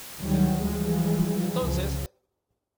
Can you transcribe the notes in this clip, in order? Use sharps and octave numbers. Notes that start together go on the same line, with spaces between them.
D2 D#3 E3 F#3 G3
E3 F3 G3 G#3
C#2 F#2 C#3 F3